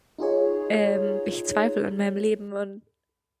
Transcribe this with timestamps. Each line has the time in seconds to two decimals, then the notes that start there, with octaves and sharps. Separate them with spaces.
0.18 D#4 F4 G#4 C#5